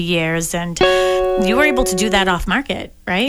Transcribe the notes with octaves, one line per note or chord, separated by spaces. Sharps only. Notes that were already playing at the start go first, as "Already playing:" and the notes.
F#4 C#5